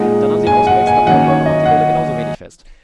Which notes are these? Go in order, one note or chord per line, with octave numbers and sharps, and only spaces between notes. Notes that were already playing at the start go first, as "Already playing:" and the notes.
Already playing: A#2 G#3 D#4 F#5
G#5
F#5
G#5
D#3 F#3 A#3 C#4 F#5
C#5
D#5
F#5